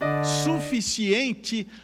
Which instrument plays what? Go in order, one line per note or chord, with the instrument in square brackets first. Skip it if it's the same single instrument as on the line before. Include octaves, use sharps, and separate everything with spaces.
[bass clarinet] D3 [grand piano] D4 D5 D#5